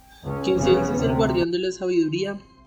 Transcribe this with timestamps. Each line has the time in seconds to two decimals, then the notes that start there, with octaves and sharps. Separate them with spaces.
0.24 C#2 C#4
0.55 F1 C#3 E3 B3 C#4
0.98 D2 C3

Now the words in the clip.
quien se dice es el guardián de la sabiduría